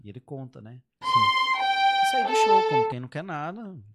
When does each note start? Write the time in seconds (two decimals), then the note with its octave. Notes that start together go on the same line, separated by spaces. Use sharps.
1.07 C6
1.61 G5
2.27 A4